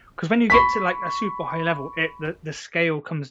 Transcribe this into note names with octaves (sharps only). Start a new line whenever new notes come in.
B5 C#6 B6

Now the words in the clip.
because when you get to like a super high level it the, the scale comes